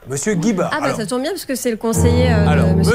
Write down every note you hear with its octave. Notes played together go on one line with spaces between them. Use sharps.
F2 G#2 E3 F3 G#3 A#3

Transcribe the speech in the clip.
Monsieur Guibard. Ah bah Alors- ça tombe bien parce que c'est le conseiller euh, Alors, de monsieur,